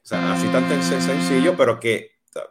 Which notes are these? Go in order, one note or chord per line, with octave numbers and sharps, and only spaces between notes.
F3 C4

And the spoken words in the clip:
O sea, así tan sencillo, pero que